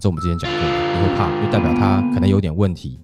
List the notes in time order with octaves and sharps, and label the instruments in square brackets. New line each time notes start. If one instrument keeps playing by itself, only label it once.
[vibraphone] E6
[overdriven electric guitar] D3 F4
[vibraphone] A#3 B3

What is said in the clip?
这我们之前讲过嘛，你会怕，因为代表它可能有点问题。